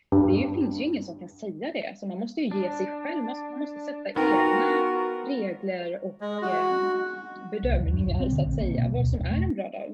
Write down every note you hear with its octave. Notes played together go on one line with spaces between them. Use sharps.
G2
D4
B3 D#4 F4 F#4 A#4 B4 G5
G#3
F#4
C2
D#2
G2
B1
C4
D3
A#1
A#3
B2
D1
E1
A3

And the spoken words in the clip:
det ju, finns ju ingen som kan säga det, så man måste ju ge sig själv, man måste sätta egna regler och um, bedömningar så att säga, vad som är en bra dag.